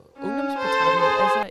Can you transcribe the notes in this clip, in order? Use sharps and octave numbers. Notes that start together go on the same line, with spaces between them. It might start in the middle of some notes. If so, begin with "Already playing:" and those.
C#4
A4 C5
G#4 C5